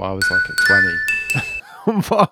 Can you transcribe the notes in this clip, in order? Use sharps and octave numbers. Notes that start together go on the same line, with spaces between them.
F#6
F#6
A6
E7
E7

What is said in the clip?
what I was like at twenty, what